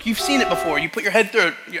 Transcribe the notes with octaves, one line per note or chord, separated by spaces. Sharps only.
F#4 G4 E5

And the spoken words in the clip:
You've seen it before. You put your head through it,